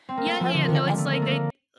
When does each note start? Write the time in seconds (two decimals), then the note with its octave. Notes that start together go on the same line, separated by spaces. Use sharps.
0.09 C4
0.17 A#3
0.26 A3
0.40 F3
0.54 D3
0.63 D#3
0.69 D3
0.84 F3
0.98 A3
1.12 A#3
1.22 A3
1.27 A#3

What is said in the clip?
Yeah, Tokio. yeah, no. It's and... like they,